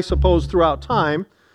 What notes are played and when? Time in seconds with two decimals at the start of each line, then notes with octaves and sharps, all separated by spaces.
0.10 C#2
0.43 F4
0.91 D3